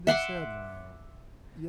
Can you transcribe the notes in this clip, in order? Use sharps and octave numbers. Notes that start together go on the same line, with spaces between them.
E5 F#5 C6 D6